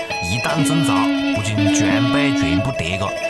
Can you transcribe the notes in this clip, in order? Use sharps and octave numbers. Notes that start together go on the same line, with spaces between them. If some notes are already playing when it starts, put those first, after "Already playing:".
G#5
C#4
D4
C#4